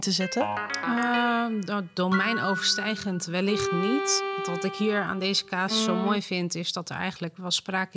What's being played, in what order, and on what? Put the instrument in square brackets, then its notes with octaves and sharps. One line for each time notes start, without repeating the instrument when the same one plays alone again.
[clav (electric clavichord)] C5
G#2
G#3
C#4
E3
A#3
B4
[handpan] G3 [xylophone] C#6 F6 B6 [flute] F#6
[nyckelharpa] G4
A3